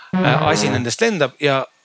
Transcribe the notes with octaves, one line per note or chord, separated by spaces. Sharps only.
F#3
D3
D#3
G#2